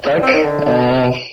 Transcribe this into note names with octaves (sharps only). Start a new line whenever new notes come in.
C4
D#3
D3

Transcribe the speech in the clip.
tak, e,